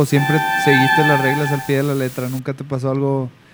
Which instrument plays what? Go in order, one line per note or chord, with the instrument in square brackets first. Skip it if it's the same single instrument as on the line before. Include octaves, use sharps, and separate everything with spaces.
[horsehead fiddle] G5 A5